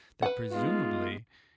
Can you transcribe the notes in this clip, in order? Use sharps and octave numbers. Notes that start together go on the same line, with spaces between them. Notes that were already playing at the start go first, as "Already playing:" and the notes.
B4 F#5
G#3 B3 D#4 F4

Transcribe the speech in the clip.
that presumably